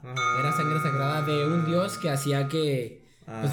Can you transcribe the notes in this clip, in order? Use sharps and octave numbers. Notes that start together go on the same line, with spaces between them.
D#6 F6 C#7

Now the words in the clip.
Ajá. Era sangre sagrada de un Dios que hacía que pues Ah.